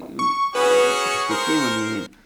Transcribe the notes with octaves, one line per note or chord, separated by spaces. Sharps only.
C#6
C#4 F#4 G#4 B4
C#7
A#4 C5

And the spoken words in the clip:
והפסוקים, אני...